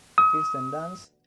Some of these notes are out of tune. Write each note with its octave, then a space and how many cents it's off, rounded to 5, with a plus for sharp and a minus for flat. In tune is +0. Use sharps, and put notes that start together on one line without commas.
D#6 +40